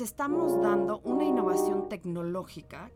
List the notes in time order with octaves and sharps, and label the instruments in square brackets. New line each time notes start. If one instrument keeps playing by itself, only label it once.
[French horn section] C#3 G3 A3 F4
G3 D4 D#4 F#4 G4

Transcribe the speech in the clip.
estamos dando una innovación tecnológica